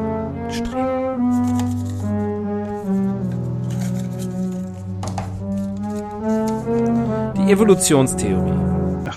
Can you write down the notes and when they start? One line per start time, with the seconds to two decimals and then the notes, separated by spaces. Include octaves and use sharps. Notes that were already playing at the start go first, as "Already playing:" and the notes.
Already playing: F2 C#3 A3
0.33 A#3
0.74 C4
1.17 G2 B3
2.01 G#3
2.43 G#3
2.85 E2 B2 G3
3.27 F#3
4.54 G2
5.38 G3
5.79 G#3
6.22 E2 C3 A3
6.64 A#3
7.06 A3
7.34 G3
7.63 F#3
7.90 E2 C#3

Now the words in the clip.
ein Streber. Die Evolutionstheorie. Ach